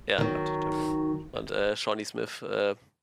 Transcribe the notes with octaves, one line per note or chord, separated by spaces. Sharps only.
D#3 F#3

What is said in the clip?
Ja. und äh, Shawnee Smith, äh,